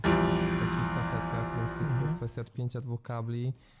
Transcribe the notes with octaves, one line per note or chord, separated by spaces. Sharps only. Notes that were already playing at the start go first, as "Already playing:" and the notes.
A#1 E2 G3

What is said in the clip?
w, w takich kasetkach, więc to jest mhm. kwestia odpięcia dwóch kabli,